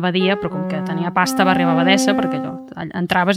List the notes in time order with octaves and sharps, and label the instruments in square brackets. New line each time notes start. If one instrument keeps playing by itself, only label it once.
[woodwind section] G#4
F#3
C4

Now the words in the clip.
abadia, però com que tenia pasta va arribar a abadessa, perquè allò, entraves